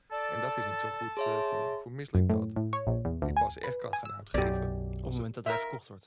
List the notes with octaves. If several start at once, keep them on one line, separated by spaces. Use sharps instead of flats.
A4 D5 A5
G#4 C#5 E5 C6
F#2
A2
A2
C#5
A#1
E2
D2
G#5
B4
G#5
E6
B1 F#2 G4 D5
A#4 E5